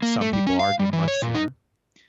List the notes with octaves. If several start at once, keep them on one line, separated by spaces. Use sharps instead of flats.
A#3
A3
G3
C#4
F5
G3
E3
C#5
A#2
D#4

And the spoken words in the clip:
Some people argue much sooner.